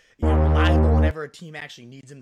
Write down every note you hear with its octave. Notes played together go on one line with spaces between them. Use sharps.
D#2